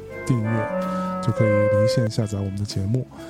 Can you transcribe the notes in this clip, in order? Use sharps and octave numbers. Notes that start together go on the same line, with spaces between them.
F#2 G#3 F4 C5
G3 A3 B3 D4 C#5 D5
F#3
C5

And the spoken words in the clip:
订阅，就可以离线下载我们的节目。